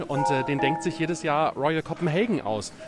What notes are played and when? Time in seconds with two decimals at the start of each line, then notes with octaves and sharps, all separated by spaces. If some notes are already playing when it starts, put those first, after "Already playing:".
0.15 C5 G#5 A#5
0.59 E4 D#5 E5 G#5